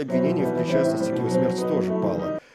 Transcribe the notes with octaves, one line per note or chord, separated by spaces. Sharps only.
F#3 C4 E4
B2
G3 B3 E4
E3
G3 C4 E4
A2
G3 C4
B2
F#3 C4
F#3
B3 D#4
F#3
A3 E4
D#3
G3 D#4